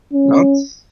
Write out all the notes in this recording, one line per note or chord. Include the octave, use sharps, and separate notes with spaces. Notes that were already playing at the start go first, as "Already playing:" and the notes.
C#4